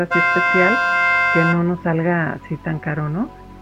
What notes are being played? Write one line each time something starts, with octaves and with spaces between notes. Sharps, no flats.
C5 F5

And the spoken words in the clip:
así especial que no nos salga así tan caro, ¿no?